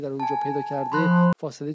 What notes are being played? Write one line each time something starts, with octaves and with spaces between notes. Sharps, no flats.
G#5 A5
F3 B5 C6 F#6